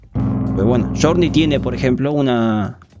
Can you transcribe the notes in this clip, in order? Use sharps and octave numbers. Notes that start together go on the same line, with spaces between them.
B1 G#2 C4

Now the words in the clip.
Pero bueno, Journey tiene, por ejemplo, una.